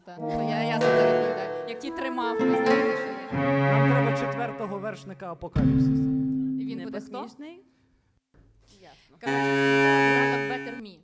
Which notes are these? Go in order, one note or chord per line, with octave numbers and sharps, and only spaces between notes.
D#3 A#3
A#2 F#3 A3 B4
E4
A4
A#3 C4 F4
A#3 G5
C4 C#4
C#3
D3 C4
C#3